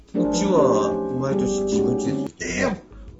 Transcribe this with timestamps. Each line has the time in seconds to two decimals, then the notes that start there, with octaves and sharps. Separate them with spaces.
0.14 F#3 A3 D4 G#4 A#4 C5
0.32 F3 F#3 A3 D#4 B4
0.55 A3 C#4 D#4 G4 C5
1.32 G3 B3 G4 G#4
1.72 G#3 A3 C#4 D#4 F#4 G4
2.05 D3 C4 C#4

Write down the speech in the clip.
うちは毎年自分家でついてる、ね。